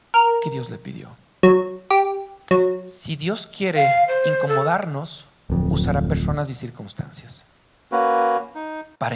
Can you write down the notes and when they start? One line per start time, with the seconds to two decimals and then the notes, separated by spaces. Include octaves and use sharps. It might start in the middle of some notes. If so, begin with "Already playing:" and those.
0.14 A#4
1.43 F#3
1.91 G4
2.51 F#3
3.76 F5
4.08 C5
4.49 A4
5.50 D1 F2
7.92 A#3 C#4 F#4 B4
8.55 D#4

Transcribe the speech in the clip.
que Dios le pidió. Si Dios quiere incomodarnos, usará personas y circunstancias para